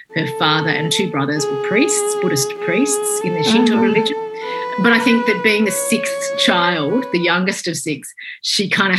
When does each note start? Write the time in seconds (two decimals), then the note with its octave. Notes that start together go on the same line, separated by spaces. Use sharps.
0.14 A4
1.37 G#4
2.59 G#4
3.21 A4
4.44 B4
5.67 C#5
6.89 B4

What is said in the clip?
Her father and two brothers were priests, Buddhist priests in the Shinto Oh. religion. But I think that being the sixth child, the youngest of six, she kind of